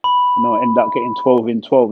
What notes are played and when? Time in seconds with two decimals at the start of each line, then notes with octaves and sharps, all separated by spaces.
0.04 B5